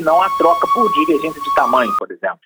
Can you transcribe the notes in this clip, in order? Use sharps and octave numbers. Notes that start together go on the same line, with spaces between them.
C#6
C#6
D6
D#6